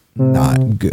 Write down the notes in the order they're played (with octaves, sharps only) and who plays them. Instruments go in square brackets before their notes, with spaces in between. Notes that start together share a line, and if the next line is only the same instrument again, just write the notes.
[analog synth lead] C3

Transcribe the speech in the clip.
not good.